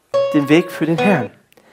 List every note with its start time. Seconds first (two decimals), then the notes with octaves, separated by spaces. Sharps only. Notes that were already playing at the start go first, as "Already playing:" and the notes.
0.14 C#5
0.98 B3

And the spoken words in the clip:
den Weg für den Herrn.